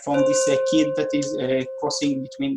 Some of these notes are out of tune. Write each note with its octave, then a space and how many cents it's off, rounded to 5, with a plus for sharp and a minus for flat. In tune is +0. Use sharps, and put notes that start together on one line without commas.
C5 +15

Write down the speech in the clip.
from this uh, kid that is uh, crossing between